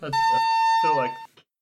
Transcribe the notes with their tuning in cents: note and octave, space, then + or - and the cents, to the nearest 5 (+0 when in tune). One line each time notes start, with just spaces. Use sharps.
A5 +45